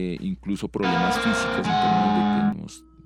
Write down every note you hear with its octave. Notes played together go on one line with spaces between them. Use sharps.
A#3 B3
A#3 C4
G#3 F#5